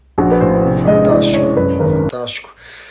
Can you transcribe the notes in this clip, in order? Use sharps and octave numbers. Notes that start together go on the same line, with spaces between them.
A#1 F#4
B4
A2 C5
C3
G#3 D#5
E3 D5
F#1 C#5
F#2 B4
G#1 A#4